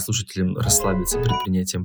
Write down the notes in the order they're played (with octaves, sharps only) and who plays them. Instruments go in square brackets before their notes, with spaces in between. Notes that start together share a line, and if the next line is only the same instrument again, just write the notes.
[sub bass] D3
[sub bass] C#2 [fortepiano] G#3 F5 G#5
[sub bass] D1 [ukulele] B4 C5
[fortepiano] B3 [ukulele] G#4 A4
[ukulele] F#4 [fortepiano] F#5 [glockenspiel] B5 D7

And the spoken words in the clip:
слушателям расслабиться перед принятием